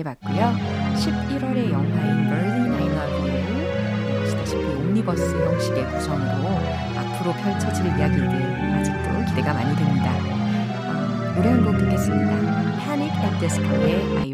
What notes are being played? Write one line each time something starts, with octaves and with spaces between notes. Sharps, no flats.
G#2 E3 G3 F#5 G#5
F#2 C#3 F3 G#3 F5 G5
E2 B2 G#3 F#5 G#5
B2 G#3
A2 F3 G#3
B2 G#3 F#5 G#5
A#2 G3 F5 G5
D#2 D3 G3 C#5 D#5
E2 C#3 F#3 C5 D5
F2 C#3 F#3 B4 C#5
A2 F3 G#3
G#2 E3 G#3
D#2 D#3 G3 A#4 C5
B2 G3
E2 C#3 F3 B4 C#5
A2 F#3 C5 D5
D#2 D#3 F#3 D#5 F5
A2 F#3 E5 F#5
E2 C3 E3 G3
A#2 G3 F#5 G#5
B2 G#3
F#2 D3 F3 G#3 E5 F#5
E2 B2 F#3 G5 A5
B2 F#3 F#5 G#5
D#2 D3 G3 G5 A5
E2 B2 G3
G2 E3 G#3
A#2 F3 G#3 F#5 G#5
F#2 C#3 F3 G#3 F#5 G#5
A#2 F3 G#3 F5 G5
B2 G3 E5 F#5
A#2 G3 D5 E5
F#2 C#3 F3 G#3 D#5 F5
E2 B2 G3 D#5 F5
G2 D#3 G#3 E5 F#5
A2 E3 G#3 F5 G5
B2 G3 F#5 G#5
G2 D3 F3 G#3
G2 E3 G#3 C5 D5
D#2 D3 F3 G#3 A#4 C5